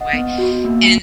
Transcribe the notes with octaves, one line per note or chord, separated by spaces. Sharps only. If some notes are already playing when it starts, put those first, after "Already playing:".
Already playing: D#5 F#5
B3
F#4
A#3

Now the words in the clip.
way. And